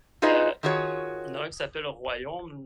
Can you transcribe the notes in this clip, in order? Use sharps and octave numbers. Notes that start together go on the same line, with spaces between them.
D#4 F4 F#4 G#4 B4 D#5
D#3 F4 F#4 G#4 C#5